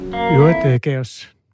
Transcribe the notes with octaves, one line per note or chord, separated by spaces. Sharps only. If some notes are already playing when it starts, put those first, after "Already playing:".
Already playing: F#2
A#3
F2 E4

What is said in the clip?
i øvrigt uh, gav os